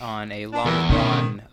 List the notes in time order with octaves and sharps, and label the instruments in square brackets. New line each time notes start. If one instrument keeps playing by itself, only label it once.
[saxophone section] D4
[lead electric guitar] E2 [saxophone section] E3 G3 A#4
[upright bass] B2 [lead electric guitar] D3 C#4 [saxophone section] D#3